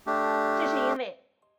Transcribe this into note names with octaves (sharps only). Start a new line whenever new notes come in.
A3 D4 G4